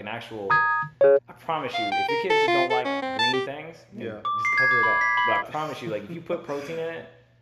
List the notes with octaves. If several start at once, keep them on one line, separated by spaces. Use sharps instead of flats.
A#5 D#6 G#6
G#4 C#5
F5
G5
A#4
A4
F4
A4
C#4
C4
A5
G4
D6
C7
G#6
D6
B5
B6
B5